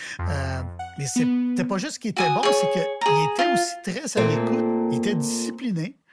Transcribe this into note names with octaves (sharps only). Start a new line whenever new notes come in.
F2
F#5
B3
F#4 G#5 D#6
G#4 C#5
G#4 A#5
F4
A#2 A3 C4